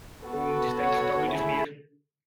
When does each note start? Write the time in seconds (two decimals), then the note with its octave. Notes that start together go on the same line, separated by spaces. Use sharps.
0.24 B3 F#4 A4
0.79 C#5
1.33 A3 C#4 E4 G#4